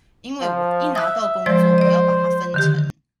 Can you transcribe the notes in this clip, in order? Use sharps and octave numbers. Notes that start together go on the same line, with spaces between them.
F3
E5 D#6 F#6
F3 G#3 C5 D5
D5 D#5
D3 D#3 G4